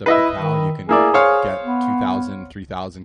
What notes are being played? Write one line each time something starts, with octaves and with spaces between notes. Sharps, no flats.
E4 B4 D#5 E5
D#3
A#3 E4 G#4 D5
C5 C#5 F5
B3